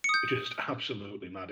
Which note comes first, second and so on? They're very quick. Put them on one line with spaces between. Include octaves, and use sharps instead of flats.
C#7 D#6 G6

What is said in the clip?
Just absolutely mad.